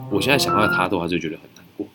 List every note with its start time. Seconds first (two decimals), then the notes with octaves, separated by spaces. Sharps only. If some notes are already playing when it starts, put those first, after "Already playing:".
Already playing: C3
0.11 E2
0.32 F3
0.48 E6
0.54 F1
0.62 F6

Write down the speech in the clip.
我现在想到他的话，就觉得很。